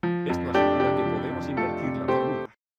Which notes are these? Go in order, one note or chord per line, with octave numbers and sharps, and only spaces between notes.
F3
F2
A3 D4 G4
C3 D4 G4
F3
F2
A3 F4 A4
C3
A3 G4 C5